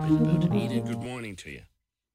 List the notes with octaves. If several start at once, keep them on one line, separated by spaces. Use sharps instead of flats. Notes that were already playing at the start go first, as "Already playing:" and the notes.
Already playing: D#3
D#4
A#3
F3
F3
A#2 G#3
A#3